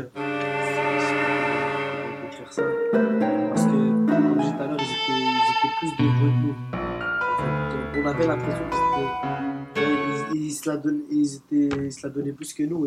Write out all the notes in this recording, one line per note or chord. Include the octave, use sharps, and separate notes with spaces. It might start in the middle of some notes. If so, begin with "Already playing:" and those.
G2 C#3 D4
A#4
A3 G4 B4 C5 E5
A#2 D#4 C5 C#5 G5
A2 E3 A3 B3
D4 D#4 F#4 B4 E5
E2 G#5
A4
B2
A#1
F6
B4
D2
B6
B2
A1
B4
F#5
C#3
A3 C#5 F#5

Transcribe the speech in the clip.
hein. C'est- Je sais pas comment, comment décrire ça. Parce que, comme j'ai dit tout à l'heure, ils étaient, ils étaient plus dévoués que nous. En fait, on avait l'impression qu'ils étaient. vois, Ils, ils se la donnaient, ils, étaient, ils se la donnaient plus que nous,